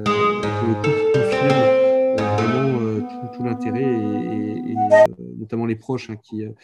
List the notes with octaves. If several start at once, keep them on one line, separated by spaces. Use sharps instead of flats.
G#3
G#2
A4
G3
C4
C4
G#2
A3
B3
F#5
D#5 A5